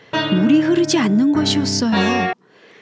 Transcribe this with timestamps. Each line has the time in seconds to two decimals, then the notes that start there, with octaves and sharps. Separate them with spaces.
0.13 A2 D3 D#4
1.35 G2 C3 A3
1.92 F#2 A3 A#3 F#4 C#5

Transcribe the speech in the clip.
물이 흐르지 않는 것이었어요.